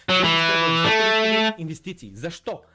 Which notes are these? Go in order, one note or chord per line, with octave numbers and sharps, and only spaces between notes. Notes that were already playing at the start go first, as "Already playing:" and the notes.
F#3
E3
A3